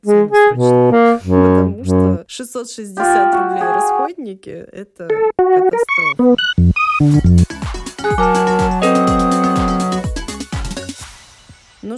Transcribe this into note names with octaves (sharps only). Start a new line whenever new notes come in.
G#3
G#4
B2
A#3
F#2
F#2
F4 G4
F#4
G#4
A4
F#4
A#4
C#6
B3
F#6
F2
D#6
D3
F2
G#4 G#5 F#6
F#3 A#4 G#5 A5 D6
C4 A4 B4 D#5 D#6